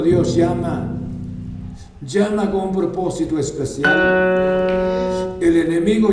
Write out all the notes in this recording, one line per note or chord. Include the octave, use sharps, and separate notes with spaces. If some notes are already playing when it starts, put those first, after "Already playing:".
G#1 F#2 B2
F#3 F#6